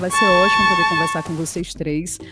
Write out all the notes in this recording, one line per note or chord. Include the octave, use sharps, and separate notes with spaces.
A5 C#6